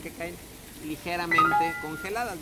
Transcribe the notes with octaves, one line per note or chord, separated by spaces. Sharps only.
B6
D#6
F6
G#5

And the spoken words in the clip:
que caen ligeramente congeladas